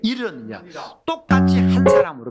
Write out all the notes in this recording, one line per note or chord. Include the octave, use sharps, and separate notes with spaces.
F#2
G#4 C5 C#5